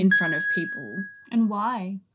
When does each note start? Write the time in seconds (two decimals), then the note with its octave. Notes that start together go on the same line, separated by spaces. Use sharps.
0.11 G#6